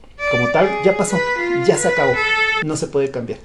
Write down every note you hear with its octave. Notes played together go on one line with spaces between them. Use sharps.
D5
G#4
B4
F4
B4
A4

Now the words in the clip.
como tal, ya pasó, ya se acabó, no se puede cambiar.